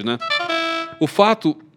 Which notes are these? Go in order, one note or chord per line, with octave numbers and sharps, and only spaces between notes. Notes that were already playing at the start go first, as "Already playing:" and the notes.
E5
D5
F4
E4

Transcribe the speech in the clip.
Né? O fato